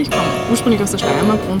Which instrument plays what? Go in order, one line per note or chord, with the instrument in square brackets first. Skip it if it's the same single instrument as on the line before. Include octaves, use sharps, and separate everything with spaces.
[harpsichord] D2 D3 A3 A#3 C#5 D#5
B1 G#2 A#3 D4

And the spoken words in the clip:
ich komme ursprünglich aus der Steiermark, wohne